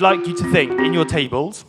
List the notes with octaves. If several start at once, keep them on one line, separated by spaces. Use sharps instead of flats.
F4
C4
F#4
C4 G4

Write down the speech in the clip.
like you to think in your tables,